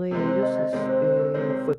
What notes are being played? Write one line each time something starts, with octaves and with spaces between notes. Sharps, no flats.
C3 D#3 G#3 C4 A#4
C5
D#5
D#5
C3 D#3 G#3 C4 C#5
C5
C5
A#4
C3 D#3 G#3 C4 C#5
C#5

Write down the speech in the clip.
de ellos es, eh, fue